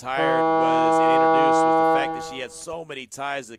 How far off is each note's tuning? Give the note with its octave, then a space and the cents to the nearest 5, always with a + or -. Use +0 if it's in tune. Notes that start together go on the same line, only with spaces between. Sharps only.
E3 -30